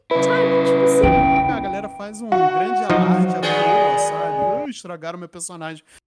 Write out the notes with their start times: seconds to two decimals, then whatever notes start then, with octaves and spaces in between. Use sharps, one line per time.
0.11 C#3 E4 B4
1.03 D#4 G5
2.32 F#4
2.90 F3 F#3 D#4
3.42 D#3 G#3 B3 D5